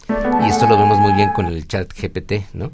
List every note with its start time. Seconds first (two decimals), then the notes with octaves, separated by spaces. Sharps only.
0.09 A3 D5
0.24 B3
0.31 A5
0.39 A3 G#5
0.50 F#5
0.59 G#5